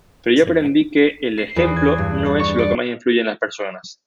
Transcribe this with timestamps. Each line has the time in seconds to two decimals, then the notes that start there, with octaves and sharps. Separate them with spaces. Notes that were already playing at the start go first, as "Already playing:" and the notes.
1.38 C7
1.56 E2
1.76 G#6
1.98 G2
2.26 D4
2.39 C#6
2.58 D5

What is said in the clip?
Pero yo aprendí que el ejemplo no es lo que más influye en las personas,